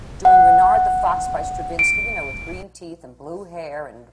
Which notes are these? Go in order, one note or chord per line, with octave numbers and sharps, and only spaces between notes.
F#5
D7